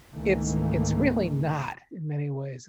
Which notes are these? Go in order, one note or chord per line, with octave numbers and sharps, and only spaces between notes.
C#2 G#2 D#3 E3 A3 A#3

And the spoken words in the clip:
it's it's really not in many ways.